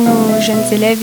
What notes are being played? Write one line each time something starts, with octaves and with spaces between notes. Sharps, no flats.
D#2 C#3 F3 G#3 B3 F5
E5
B2 G#3 B3 E5